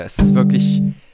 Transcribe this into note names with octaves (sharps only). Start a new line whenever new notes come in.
D3 G3